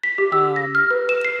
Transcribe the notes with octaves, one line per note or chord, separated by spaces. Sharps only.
B6
G4
E6
A#6
F6
B4
E7
C7